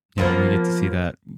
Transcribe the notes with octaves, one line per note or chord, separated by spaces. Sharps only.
F3 A#3 B3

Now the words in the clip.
Yeah, and we get to see that